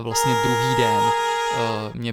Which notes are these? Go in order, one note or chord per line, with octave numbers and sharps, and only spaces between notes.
G#4 A#4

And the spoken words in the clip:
vlastně druhý den mě